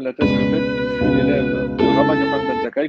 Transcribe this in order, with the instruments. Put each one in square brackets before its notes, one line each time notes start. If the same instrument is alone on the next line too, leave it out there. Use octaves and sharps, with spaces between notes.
[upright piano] C#2 B2 G#3 D4 F#4 [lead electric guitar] B4
[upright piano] C#2 B2 G#3 D4 F#4
[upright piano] C#3 G#3 B3 E4 G#4 [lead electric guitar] A4